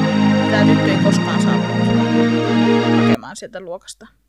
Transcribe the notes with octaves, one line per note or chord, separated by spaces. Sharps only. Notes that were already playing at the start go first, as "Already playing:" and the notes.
Already playing: G#2 D#3 G#3 C4 A#5
A#2 F3 G#3
A#5
A#2 A#3 D#4
G#4